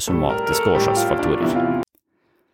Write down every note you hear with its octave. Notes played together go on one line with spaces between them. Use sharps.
A2 G3 A4
A#4
A#4
A4
A2 G3 G4
F4
D4
E2 C3 E3 E4
F4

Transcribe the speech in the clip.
somatiske årsaksfaktorer.